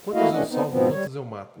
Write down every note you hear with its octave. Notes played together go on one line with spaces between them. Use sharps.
A3 A#3 E4 F#4 D#5 F5
E3 A3 C#4 D4 D#5 F#5
B3 C4 D#4
G#2 B2 F3 B3 C4
G3 C#5